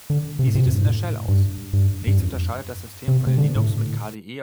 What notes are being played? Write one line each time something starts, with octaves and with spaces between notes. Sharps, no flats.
D3
C3
A2
C3
F2
G2
A2
G2
G2
G2
F2
C3
C3
D3
A2